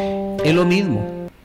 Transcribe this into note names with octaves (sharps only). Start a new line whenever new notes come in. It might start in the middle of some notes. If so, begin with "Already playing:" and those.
Already playing: G3
G3
F3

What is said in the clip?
Es lo mismo